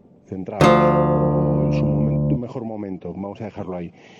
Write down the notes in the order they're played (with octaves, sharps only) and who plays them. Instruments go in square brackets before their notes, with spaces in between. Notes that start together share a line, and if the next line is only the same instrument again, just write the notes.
[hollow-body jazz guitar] D2 F3